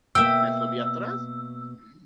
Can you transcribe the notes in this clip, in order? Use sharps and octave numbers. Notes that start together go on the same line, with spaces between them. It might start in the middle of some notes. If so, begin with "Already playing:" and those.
B2 A#3 E5 G5 E6